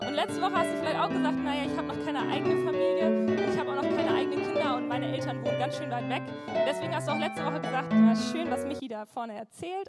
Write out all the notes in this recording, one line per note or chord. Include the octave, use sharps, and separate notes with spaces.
G3 F#5
D3
G3 E5
E3
C4
E2
D3
D3
C3 F#4
G4
B3 F#4
F#3
A3
B2 F#4
G4
F#4
B2
G3 E4
F#4
E4
G4
D3 F#4
B2 G4
D5
D4 C5
C3
C3
C3 D5
C3
C4
D3
F#5
F#3 E5
C3
A3 G5
E3
E3 F#5
A3
B3
F#2